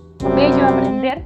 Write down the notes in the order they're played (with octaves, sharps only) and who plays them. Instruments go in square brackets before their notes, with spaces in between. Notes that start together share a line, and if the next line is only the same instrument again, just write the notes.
[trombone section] F#2 C3 G3 [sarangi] C4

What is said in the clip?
bello aprender.